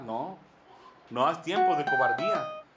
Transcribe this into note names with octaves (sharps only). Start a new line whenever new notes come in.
F#4
G5
E5
D#5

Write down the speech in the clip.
no. No has tiempo de cobardía.